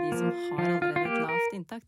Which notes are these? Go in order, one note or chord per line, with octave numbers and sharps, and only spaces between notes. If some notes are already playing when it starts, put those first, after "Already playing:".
Already playing: F4
F3 A#3
F3 F4
F4
F4
A#3 G4
A#4